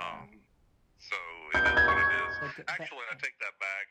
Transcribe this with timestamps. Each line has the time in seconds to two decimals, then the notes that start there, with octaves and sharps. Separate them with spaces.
1.55 G6
1.66 G6
1.77 G#6
1.88 C#6